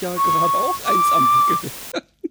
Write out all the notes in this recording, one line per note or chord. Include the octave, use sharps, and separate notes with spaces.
C#6
D6